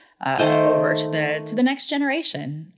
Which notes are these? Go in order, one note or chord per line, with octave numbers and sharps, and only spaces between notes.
D#3 A3 C5 D#5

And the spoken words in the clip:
uh, over to the to the next generation.